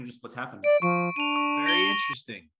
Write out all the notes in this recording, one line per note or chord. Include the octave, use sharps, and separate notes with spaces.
D5 D7
F3 C#6 D7
D4 D#7 F7
C#6
A#6 D7 G7